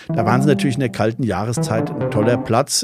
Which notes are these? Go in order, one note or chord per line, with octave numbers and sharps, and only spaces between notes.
E3
F3
G3
E3
D3
C3
D3
C3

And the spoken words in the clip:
Da waren sie natürlich in der kalten Jahreszeit ein toller Platz.